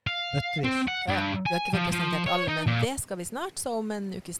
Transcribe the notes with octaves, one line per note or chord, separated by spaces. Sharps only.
F5
C4
F#5
G2
G#5
F3
F3
C#5
D#4
A#2